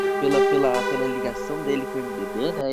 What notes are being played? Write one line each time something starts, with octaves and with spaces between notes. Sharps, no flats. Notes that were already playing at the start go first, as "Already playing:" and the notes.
Already playing: G#3 G4
G4
B4